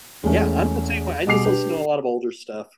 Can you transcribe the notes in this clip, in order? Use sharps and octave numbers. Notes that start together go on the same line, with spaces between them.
E2 G#3 A3 C#4
B2 G3 G#4 D6 C7 F7
D4 G4 B4